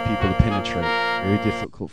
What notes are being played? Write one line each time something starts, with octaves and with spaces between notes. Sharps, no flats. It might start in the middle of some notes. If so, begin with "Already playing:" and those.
Already playing: A#2 F3 A#3
F#4
G#4
A#4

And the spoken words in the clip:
people to penetrate, very difficult